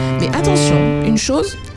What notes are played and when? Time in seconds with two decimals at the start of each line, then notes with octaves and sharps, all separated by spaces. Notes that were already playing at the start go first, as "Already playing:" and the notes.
Already playing: C3
0.36 D3